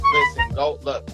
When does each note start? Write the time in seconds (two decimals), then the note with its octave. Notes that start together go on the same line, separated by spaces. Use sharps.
0.03 C#6
0.12 C6
0.20 B5
0.38 A#5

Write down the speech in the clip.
Listen, go look.